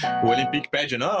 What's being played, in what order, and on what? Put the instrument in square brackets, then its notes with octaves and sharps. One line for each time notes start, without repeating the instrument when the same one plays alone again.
[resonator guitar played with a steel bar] B2 F#3 A3 F#5
F#5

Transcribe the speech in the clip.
o Olympique pede, não.